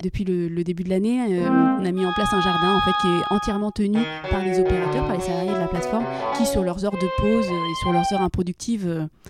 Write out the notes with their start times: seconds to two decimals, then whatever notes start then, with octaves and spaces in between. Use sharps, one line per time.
1.38 G#3 A#3 C4 C5
2.00 G#5 D#6
3.95 D#3
4.24 F#3
4.65 D#3
4.82 D3
5.19 F#3
5.48 E4
5.75 B3
6.00 C3
6.19 A2
6.32 C#4
6.94 C5
7.52 C6
7.89 G5